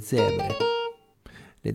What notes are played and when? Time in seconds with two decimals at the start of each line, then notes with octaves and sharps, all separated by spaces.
0.18 A#4
0.29 A#4
0.39 G4
0.50 C#5
0.60 A#4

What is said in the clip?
zebre. Le